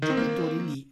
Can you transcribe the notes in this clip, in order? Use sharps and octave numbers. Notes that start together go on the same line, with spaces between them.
D#3
C4
A#3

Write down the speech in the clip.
giocatori lì